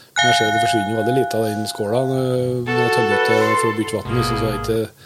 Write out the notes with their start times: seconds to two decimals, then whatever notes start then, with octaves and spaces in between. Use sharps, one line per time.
0.16 F5 G#5 F#6
2.67 F#4 A4 A5
3.11 B4
3.41 C6
4.05 G#1 G#2 B2 A#3 G#4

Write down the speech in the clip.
men jeg ser at det forsvinner jo veldig lite av den skåla når jeg tømmer ut det for å bytte vann. Liksom, så det ikke,